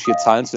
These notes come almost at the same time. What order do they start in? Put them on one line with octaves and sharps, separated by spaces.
D#6 F5 D#5